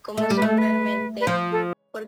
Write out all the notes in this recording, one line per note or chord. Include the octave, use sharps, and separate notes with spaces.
A3 A4
G3
B4
A3 A4
B4
B4
F3 C5
A4